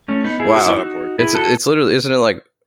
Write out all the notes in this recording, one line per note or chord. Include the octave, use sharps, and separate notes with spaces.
A3 C#4
B3 D#4
E4 G#4
F#4
E4
D#4 F#4
E4 G#4
F#4 A4